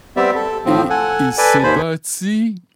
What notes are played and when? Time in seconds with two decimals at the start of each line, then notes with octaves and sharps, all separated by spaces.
0.16 G3 B3 C4 G4 D5 E5
0.35 A4
0.65 A2 F3 C4
0.90 A4 F#5 G#5
1.38 A4 B4 D5 G#5
1.63 D#2 C5 B5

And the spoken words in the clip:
Et il s'est bâti